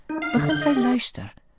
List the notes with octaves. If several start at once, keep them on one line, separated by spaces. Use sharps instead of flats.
D#4
F5
D3
G6
D#5
G4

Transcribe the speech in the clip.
begin sy luister